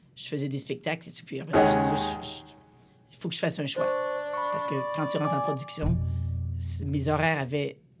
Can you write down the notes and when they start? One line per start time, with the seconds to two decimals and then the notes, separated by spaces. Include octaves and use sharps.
1.53 D#2 D#3 G#3 C#5 D#5 F#5
3.76 D4 C5 C#6
4.34 B5 C#6
4.71 D5
5.25 G#5 D6
5.82 F2 B2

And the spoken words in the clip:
je faisais des spectacles et tout. Puis après ça, je disais, il faut que je fasse un choix. Parce que quand tu rentres en production, mes horaires avaient